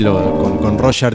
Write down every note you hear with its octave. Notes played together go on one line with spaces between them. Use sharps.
D#3 D4
D#2
D#2
D#3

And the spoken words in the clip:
lo- con, con Roger